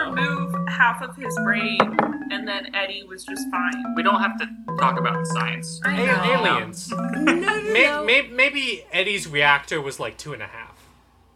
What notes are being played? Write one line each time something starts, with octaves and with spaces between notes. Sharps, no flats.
F3
E3
F3
F3
E3
A3
A#3
A#3
D#4
D4
C#4
C4
B3
C#4
C4
B3
B3
A#3
A#3
A3
E3
F3
E3
E3
E3
F#3
F#3
E3
F3
F3
A#3
B3
C4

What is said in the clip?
remove half of his brain, and then Eddie was just fine? We don't have to talk about the science. I A- know. aliens. no, no, Maybe, no. maybe, maybe Eddie's reactor was like two and a half.